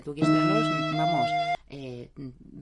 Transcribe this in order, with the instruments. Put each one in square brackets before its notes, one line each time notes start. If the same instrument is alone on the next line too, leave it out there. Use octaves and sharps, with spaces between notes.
[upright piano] D#3 [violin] E5
[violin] F5